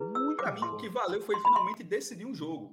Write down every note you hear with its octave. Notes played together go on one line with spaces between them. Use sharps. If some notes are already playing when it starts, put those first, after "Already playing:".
Already playing: E4 G#4 B4
E6
D6
C6
C6
B5
C6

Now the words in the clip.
Muito Para mim, o que valeu foi ele finalmente decidir um jogo.